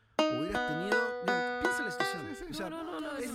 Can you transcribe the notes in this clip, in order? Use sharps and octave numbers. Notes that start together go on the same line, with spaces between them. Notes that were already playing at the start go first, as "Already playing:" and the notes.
D#4
B3
B4
B3
B4
G4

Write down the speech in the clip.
hubieras tenido. digamos, piensa en la situación. Sí, sí, O sea, no, no, no, es no.